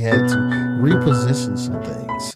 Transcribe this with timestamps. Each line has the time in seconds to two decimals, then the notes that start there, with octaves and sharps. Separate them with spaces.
0.11 B2 B3 A6
0.32 F#6
0.52 A6
0.90 B2 B3 F#6
1.11 E6
1.70 A2 A3
2.09 B5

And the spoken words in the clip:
had to reposition some things.